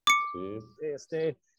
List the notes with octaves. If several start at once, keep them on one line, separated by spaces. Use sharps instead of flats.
D6 C#7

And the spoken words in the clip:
Sí. Este,